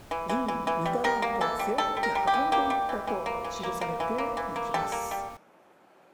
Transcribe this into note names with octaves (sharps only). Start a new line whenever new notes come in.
E3
E3
E3
E3
G3
G3 A#4
A#3
E3 A4
G3
G3 A4
G3
A#4
G3
G4
E3
A#3 G4
G3
E3
E3
A#3
E3
A#3
A#3
E3
A#3
E3
A#3
G3 A4
A#3
G3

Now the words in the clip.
銀2タラントを背負って運んでいったと記されていきます。